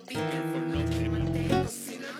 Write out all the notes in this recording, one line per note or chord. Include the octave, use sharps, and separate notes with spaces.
D#3 E3
E2 A#2
F1
C#4 F#4